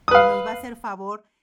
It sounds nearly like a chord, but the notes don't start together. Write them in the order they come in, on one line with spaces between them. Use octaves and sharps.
D#6 B4 F5